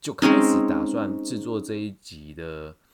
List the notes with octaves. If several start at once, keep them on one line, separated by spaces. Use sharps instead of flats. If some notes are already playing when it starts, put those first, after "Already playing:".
G#3 C4 C#4 D#4